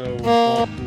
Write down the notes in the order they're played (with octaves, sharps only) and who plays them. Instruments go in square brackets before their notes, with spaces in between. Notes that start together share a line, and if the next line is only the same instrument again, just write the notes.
[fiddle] A#3